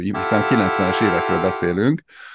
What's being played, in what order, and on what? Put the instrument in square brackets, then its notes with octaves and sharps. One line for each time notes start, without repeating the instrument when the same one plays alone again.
[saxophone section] E4 F4 G4 A4 F5 F#5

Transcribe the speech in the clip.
hiszen 90-es évekről beszélünk,